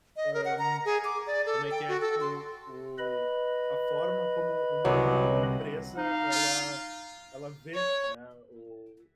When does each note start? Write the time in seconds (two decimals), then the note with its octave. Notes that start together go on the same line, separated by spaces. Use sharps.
0.16 D#5
0.34 A#4
0.45 F#5
0.59 A#5
0.85 G#4
1.04 D6
1.27 D5
1.46 A4
1.71 G5
1.88 F#4
2.01 A4
2.21 C6
2.98 B4 D#5 B5
4.85 C2 F#3
5.97 D#4 F5
6.31 F4
7.74 C#5